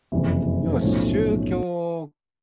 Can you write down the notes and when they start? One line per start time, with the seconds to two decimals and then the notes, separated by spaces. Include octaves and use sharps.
0.12 F#1 F2 C3 E3
0.81 B1 A2 F3 A3 C#4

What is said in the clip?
要は宗教